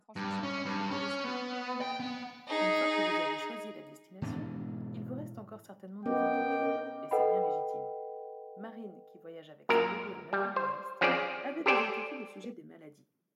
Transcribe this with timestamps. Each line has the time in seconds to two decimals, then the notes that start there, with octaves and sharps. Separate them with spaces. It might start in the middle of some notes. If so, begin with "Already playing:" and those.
0.16 G2
0.43 C#4
0.65 G2
0.91 C#4
1.25 B3
1.81 G5
2.00 B3
2.47 D#4 G#4
4.22 G#2 B2 E3 D4
6.06 B3 C#4 A#4 D#5 G5 D6
7.11 A4 B4 D#5 F#5 G5 B5
9.69 F#2 A#2 A#3 A#4 A#5
10.33 G3
10.56 C5
11.01 F3 C4 C#4 G#4 D5
11.66 G4 A4 C5 D5 G5 G#5